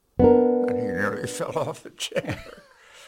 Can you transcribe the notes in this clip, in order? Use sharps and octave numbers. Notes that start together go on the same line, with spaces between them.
B3 D4 A#4